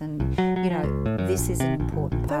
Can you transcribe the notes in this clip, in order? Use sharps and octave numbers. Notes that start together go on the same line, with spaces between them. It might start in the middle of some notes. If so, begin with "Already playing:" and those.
C2
F#3
F#3
F3
C#2
A2
F#2
A#1
C3
A#1
G1
A#1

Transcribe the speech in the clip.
and you know, this is an important part